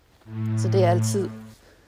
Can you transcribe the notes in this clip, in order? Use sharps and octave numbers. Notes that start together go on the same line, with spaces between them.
A2